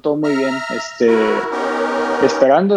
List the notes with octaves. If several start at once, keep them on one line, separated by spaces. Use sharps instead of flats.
E5 A#5 F6
E4 F#4 A#4
B3 C#4 D#4 G4 A#4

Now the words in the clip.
todo muy bien, este, esperando,